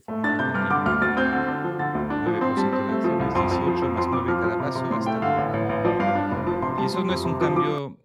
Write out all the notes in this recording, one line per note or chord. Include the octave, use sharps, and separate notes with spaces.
A3
D4 A6
C3 G6
G2 F6
D3 D6
D2 F6
D2 A6
C4 G6
D3
D4
F3
D3 A6
D2
D4
F3
C4 C6
G3 A5
C4
A3
F3
C2
F2 C6
F2
F3
F2
F2 C6
F2 D6
F3 F6
F3
C3
C3
A2 C6
A3 G5
D3 F5
A1
A1
A1
F3 D5
G2 F5
D4
F1
F3 A5
C3 C6
G3 A5
G3 C6
F2
C3
F3 D6
F3 D6